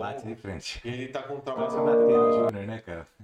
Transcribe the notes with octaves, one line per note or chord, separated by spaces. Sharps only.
D#3 A#3 B5
D#3 D4 C#6
C5 D#5 F5 C6
F5
G#3 D5 E5